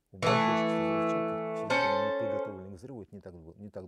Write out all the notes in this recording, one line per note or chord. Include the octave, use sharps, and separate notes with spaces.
E3 A3
C#4 A4 C5